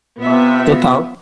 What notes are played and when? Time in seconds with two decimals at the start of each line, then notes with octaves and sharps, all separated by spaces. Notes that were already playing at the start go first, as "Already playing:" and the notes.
0.20 B3 F4 E5